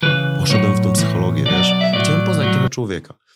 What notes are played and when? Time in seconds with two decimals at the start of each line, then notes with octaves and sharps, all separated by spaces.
0.03 C#3 E3 B4
0.50 A2 F#3 C#5
0.98 A2 E3
1.45 B2 D5
1.50 F#3
1.58 D5
1.69 D5
1.81 E5
1.93 A2 F#3 D5
2.40 A2 F#3